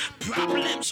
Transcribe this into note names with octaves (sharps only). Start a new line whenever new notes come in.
C6
F3 E4 B4 G#5
A#3 C#4 D#4 F4
E4 C#6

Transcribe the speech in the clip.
problems,